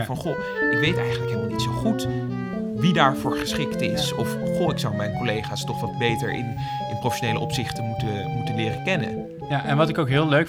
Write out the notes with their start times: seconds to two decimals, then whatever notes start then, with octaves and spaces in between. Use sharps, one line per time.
0.14 E3
0.23 C5
0.27 B4
0.38 G3
0.54 A4
0.62 D4
0.86 B2 A#4 B4
1.10 B2
1.17 A#4
1.33 A3
1.49 E4
1.58 B2
1.81 C4 F#4 G4
2.04 B2
2.28 F#3 G4
2.53 A3
2.76 A3 G#4
3.00 D4 G#4
3.23 D4 A4
3.47 A3 C5
3.52 B4
3.71 F3 C5
3.95 C#3
4.03 B4
4.18 A3
4.35 C#5
4.38 F3 C5
4.66 C#3 C#5 D5
4.90 F#3 D#5
5.13 C#3 F#5
5.37 C#3 G#5
5.61 F#3 G#5
5.84 C#3
5.93 G#5
6.09 C#3
6.24 G#5
6.29 C#3 G5
6.56 C3 G#5
6.80 G3
7.04 G3
7.27 D#3
7.51 C3 G5 G#5
7.75 G3
7.98 C3
8.22 D#3
8.45 E3
8.70 C#3
8.93 A3
9.17 E3
9.41 C#3 G#5
9.64 A3 G#5
9.68 G5
9.88 E3
10.12 C#3 G5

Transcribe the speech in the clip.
Ja. Van goh, ik weet eigenlijk helemaal niet zo goed wie daarvoor geschikt is. Ja. Of goh, ik zou mijn collega's toch wat beter in, in professionele opzichten moeten, moeten leren kennen. Ja, en wat ik ook heel leuk